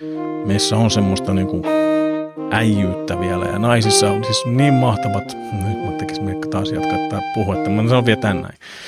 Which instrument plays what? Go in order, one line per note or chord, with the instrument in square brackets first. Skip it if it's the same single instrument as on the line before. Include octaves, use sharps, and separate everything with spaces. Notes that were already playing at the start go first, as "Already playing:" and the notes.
Already playing: [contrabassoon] D#3
[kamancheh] F4
G4
[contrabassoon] C3 [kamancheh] F4
[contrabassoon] D#3
[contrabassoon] D#3 [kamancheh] D#4
[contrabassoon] D#3 [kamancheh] C4
[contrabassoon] D#3
[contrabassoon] C3 [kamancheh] D#4
[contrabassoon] D#3
[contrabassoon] F3 [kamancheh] F4
[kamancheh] G4
C5
[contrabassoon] D#3 [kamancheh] F5
[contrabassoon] C3 [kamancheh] F5
[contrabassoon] C3
[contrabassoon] A#2 [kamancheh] G5
[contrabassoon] G2
G2
A#2
F3
D#3
[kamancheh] G5
G5
[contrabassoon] D#3 [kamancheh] F5
[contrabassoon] D#3
[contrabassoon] C3 [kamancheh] G5
[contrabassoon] A#2
C3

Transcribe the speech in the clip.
meissä on semmoista niin kuin äijyyttä vielä ja naisissa on siis niin mahtavat, nyt mä tekisin mieltä taas jatkaa että puhua, että mä sanon vielä tän näin.